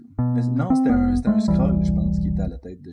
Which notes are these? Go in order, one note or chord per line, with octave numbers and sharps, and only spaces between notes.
B2
C4
F1 B3
G#3 A3
E1 C2 E3 G3